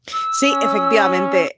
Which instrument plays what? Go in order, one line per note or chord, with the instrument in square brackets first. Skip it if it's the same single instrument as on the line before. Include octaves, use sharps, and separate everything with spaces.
[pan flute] E6
[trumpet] C#4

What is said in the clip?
Sí, efectivamente.